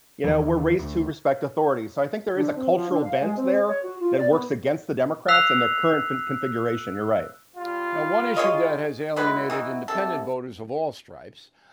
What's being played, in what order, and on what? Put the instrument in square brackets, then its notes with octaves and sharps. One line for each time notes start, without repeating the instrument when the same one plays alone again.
[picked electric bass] D#2 D#3 E3
D2
[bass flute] D3
C4
F3
D3
F5
G#3
C4
C#5
F#4
F4
D5
B3
[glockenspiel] E6 F#6 B6 C7 F7
[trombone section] G3 F4
[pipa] G#4 C#5 D#5
[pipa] D3 G#3 B4 [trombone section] E4 F#4
[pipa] E3 D#4
[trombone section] C2 F2 C3 [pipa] A4